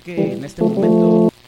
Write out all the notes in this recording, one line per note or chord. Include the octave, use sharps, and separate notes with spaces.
E3 G3
F3 A3
G3
F3 A3